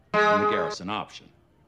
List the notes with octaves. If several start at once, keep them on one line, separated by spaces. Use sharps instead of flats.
G#3